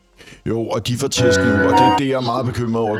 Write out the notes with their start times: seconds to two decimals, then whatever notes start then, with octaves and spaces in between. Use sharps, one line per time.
1.17 F#2 B4
1.72 D#4 C5 F#5 A#5